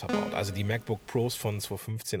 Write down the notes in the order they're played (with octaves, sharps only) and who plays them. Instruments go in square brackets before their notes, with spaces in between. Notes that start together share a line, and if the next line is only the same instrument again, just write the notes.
[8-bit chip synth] G#3 B3